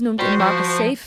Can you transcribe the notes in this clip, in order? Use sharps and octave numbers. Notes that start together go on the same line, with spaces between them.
F#4 C5 D5 G5
F3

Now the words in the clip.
noemt in Marcus 7,